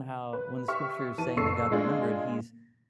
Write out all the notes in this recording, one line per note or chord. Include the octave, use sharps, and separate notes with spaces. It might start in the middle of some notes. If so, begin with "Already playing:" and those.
B4
G4 E5 C#6 F6
E3 A5 D#7
F#1 C#3 A4 C#6 E6 C7
G#3 D4 F4 G#4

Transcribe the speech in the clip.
how when the scripture is saying that God remembered, he's,